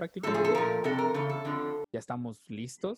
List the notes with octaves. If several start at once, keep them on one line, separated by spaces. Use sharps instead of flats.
A2 F3 A4
G#4
A4
A#2 F3 A#4
F2 C3 A4
A#4
E2 C#3 A4
A4
F2 D3 F3